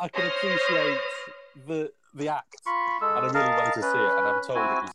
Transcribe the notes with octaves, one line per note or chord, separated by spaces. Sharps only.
C5 C#5 D#6 F6 A#6
F4 B5 C#6
G#3 A4 E6
A#4 D#5 F5 A5
C#4 B4
C4 E4 F#4 G#5